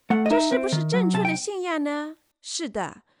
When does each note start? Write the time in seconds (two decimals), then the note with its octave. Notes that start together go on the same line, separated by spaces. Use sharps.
0.10 A3 F#5
0.26 D#5
0.31 D#4 E5
0.52 C4
0.72 D#3
0.94 F#3
1.14 C3 A5
1.25 G5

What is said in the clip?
这是不是正确的信仰呢？是的，